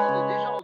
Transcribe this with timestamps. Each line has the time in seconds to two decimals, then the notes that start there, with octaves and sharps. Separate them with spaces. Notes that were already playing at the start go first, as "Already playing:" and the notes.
Already playing: G#3 B4 C#5 G#5
0.09 C#3